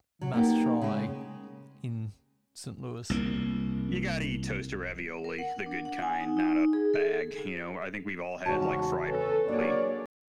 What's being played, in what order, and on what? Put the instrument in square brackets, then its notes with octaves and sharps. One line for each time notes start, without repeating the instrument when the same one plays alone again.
[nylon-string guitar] F#3
A#3 B3 D#4 G4
C#3 G#3
[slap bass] C2 A#3
[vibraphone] A#4
F#5
D4
F#5
G#5
D#4
D#4
G#4
A4
[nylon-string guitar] E2 C#3 A5 [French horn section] G#2 C#4 [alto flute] F#4
[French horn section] C#4 A4 [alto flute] B4
[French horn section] F#3 C#5 D5 [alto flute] A#3 [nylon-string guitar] D4 G#4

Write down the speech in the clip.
must try in St. Louis? You got to eat toasted ravioli, the good kind, not a bag. You know, I think we've all had like fried ravioli